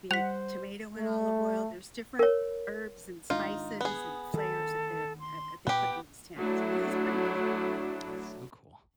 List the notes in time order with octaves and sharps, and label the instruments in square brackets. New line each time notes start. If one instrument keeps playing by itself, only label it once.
[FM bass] G3 [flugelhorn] C5 [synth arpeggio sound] F#5 [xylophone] B6 F7
[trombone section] A3
[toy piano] A#4 C#5
[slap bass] G#1 G#3 D4 [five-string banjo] D#4 F4
[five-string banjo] B3 G#4
[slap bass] D2 D#3 [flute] A4
[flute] C6
[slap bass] A#2 [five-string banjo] B3 G4 [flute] G5
[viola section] F#3 A3 D4 E4